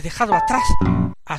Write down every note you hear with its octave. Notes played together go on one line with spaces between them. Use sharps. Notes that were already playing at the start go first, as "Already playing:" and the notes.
A5
B5
A#1 F#2